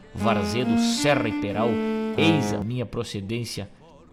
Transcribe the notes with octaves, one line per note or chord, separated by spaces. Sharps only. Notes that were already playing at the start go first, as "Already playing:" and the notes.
G#3
A#3
D4
A3
G#2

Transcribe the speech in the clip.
Varzedo, Serra e Peral, eis a minha procedência,